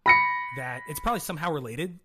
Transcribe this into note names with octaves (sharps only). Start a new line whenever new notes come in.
B5 A#6 C#7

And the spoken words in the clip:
That it's probably somehow related